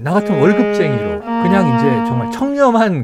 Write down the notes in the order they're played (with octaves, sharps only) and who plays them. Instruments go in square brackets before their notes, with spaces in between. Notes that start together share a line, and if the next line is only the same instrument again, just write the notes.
[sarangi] G#3
A#3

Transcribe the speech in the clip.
나 같은 월급쟁이로 그냥 이제 정말 청렴한